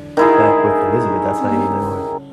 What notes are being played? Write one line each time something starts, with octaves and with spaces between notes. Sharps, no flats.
D#3 E4 G#4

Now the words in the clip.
back with Elizabeth. That's how you Mm-hmm. know her.